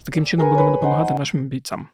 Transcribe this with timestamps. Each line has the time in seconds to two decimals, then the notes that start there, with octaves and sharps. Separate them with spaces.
0.14 D5 E6
0.38 G#4 A#4 B4 G#5
0.55 B4 C#5
0.82 D#4 C5 F#5 C6